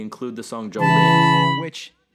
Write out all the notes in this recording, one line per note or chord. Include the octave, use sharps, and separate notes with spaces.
C#3 E3 A5 B5